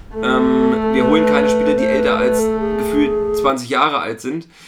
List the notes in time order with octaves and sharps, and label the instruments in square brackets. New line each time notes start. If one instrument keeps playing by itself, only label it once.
[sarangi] A3 [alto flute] A4
[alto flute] B4
[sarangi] A3 [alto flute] C5
[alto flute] B4
B4
A4
G#4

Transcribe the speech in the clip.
Ähm, wir holen keine Spieler, die älter als gefühlt 20 Jahre alt sind.